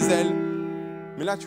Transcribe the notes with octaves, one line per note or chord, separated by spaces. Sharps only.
E3 G3